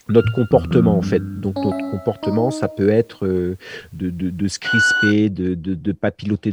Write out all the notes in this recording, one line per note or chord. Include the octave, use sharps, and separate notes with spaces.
F6
E2
F2
G2
C#4
E5
D#4
F#6